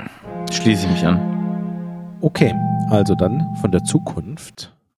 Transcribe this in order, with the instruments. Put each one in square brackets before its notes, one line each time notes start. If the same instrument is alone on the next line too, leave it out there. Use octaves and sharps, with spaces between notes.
[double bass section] F3 G#3
[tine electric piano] A#2 E3 G3 G#3 G5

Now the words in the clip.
schließe ich mich an. Okay, also dann von der Zukunft